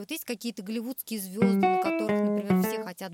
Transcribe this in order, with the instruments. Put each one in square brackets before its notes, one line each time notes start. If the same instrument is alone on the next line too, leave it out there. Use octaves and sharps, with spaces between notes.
[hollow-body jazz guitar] G3
F#4
E4
G#3
F#3
A3